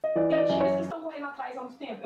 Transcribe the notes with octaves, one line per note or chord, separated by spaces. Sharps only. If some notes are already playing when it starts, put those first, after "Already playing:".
D#5
E3 D5
D#5
D5
F#2
C#5